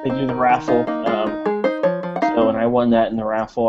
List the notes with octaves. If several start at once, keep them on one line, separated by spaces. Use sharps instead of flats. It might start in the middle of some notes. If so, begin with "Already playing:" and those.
Already playing: D#4
C4
D#3
D#3
D#4 F4
A#3 D#4
G#3 F4
D#4
G#3 G#4
D#4 C5
F3 C#5
F3
F#5
D#4 F5
C4